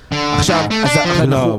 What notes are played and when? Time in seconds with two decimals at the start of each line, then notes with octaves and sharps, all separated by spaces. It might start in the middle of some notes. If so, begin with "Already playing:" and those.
0.12 D3
0.48 G#2
0.71 A3
0.85 D4
1.05 F3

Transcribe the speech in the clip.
עכשיו, אז הרי לא, אנחנו...